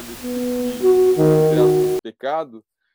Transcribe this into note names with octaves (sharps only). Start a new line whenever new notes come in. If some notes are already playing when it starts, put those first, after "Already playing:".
B3
F#4
D#3
F#4